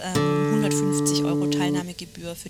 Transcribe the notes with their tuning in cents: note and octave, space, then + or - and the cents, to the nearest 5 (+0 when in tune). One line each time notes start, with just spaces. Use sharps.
D3 -10